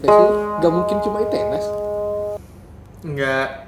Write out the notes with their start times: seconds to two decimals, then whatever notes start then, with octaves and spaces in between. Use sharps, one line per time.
0.08 G#3